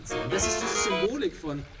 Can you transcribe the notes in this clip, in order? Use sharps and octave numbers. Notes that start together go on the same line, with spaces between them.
F#3 A#3 D#4
D2 D#3 G#3
A3 F4
C#3 E3 F#3 A#3 F4 G4
G#3 F#4 G#4 A#4
E4 B4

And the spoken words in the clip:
So, und das ist diese Symbolik von,